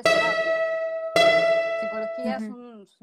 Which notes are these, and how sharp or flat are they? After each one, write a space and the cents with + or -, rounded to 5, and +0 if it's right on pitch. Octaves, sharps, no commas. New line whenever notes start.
E5 -25
E5 +10